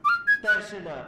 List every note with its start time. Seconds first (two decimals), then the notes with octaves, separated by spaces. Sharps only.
0.05 D6
0.09 F6
0.27 G#6
0.48 F#6